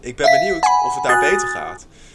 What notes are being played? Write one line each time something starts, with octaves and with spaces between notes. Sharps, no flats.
E5 F5 B6
F#5 G#5 B5
F#4 G#5 D#6 F#6 A6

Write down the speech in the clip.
Ik ben benieuwd of het daar beter gaat.